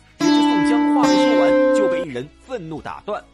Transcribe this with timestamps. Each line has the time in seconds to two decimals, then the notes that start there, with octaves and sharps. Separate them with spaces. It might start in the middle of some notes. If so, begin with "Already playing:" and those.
0.21 D4 E4
1.03 C4